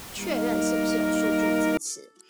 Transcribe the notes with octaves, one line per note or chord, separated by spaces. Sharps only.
G3 A#3 D#4 A#4